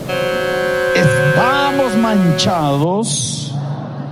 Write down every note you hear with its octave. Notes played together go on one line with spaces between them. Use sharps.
F#3 C5